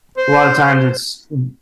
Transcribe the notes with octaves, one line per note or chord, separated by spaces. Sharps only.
C5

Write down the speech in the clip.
a lot of times it's a